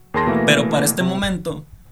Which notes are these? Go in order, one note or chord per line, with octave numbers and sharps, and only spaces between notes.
D#2 G#4 A#4 A5 C6 A#6
B2 E3 A3 A#3
C3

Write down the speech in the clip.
Pero para este momento,